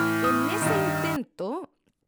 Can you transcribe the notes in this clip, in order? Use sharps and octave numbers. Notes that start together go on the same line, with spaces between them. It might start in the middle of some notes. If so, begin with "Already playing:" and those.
Already playing: A2 E3 F6
D#6
G2 D#3